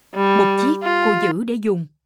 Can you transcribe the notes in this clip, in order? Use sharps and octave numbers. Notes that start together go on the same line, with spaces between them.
G3
F4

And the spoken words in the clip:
Một chiếc cô giữ để dùng,